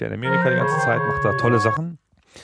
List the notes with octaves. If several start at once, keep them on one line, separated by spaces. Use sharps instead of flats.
F3 A#4
C5
F3
C#3 C#5
D#3
C5
C#3 C#5
C3
A#2
G#2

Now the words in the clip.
ja in Amerika die ganze Zeit, macht da tolle Sachen.